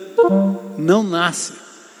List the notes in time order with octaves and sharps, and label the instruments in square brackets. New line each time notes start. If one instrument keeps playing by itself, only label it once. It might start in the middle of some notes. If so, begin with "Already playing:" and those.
[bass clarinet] A#4
F4
G3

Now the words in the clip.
não nasce,